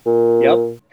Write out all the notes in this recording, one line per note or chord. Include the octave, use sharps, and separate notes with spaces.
A#2